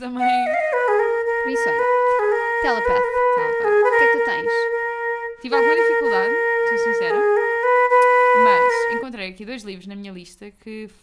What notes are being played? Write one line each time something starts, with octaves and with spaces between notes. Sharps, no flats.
F#5
D#5
F5
D#5
B4
G#4
A#4
A#4
A#4
B4
G#4
A#4
B4
A#4
B4
A#4
G#4
B4
A#4
A#4
A#4
A#4
A#4
A#4
A#4
G#4
A#4
B4
B4
A#4